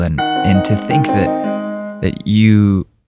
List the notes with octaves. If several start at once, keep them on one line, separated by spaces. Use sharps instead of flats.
D#3 F#5
C4
D#4
G#3
D#3 G5
C4
D#4
G#3